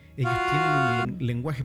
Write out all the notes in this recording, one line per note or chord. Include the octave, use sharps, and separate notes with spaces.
F4 F#4 F5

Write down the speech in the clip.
ellos tienen un lenguaje.